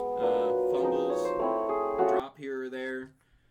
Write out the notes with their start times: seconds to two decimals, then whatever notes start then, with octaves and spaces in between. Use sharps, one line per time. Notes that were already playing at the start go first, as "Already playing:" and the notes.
Already playing: G#3 B3
0.21 F#3 A#3 D4 F4 B4
0.80 F3 G#3 C4 D#4
1.10 C#5
1.25 C5
1.39 A3 C4 E4 C#5
1.69 G#4
1.98 A3 C#4 F4 F#4